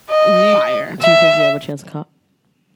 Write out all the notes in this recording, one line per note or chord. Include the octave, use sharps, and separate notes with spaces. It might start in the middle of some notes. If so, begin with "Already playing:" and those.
D#5
E5